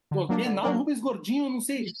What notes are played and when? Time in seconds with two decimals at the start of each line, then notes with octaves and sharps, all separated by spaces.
0.11 D3
0.29 F#3 A#3 D4
0.45 D3
0.63 F#3 A#3 D4